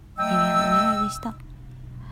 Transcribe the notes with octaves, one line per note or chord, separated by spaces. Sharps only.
F#3 A3 D#5 G5 E6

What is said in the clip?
ゆみ未来でした。